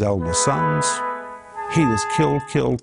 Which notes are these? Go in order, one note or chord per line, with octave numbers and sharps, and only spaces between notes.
G#3 A3 B3 G#4 B4
G#4 A5